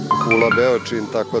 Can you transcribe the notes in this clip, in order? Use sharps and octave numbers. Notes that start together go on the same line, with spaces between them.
C6
D#6
D7
C#7
F6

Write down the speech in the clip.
Kula Beočin, tako